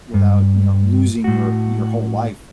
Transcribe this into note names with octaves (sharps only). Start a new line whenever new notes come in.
G2
A2 F#4